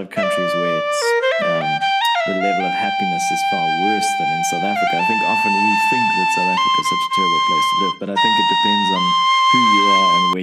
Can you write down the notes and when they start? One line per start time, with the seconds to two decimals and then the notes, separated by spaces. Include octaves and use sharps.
0.16 E5
0.23 D5
1.02 A#4
1.22 C5
1.32 E5
1.42 D5
1.61 G5
1.81 G5
2.01 A#5
2.15 F5
2.20 E5
2.41 F5
2.60 G5
4.76 F5
4.87 G5
4.99 A5
6.57 C6
6.84 C6
7.10 C6
8.16 A#5
8.96 C6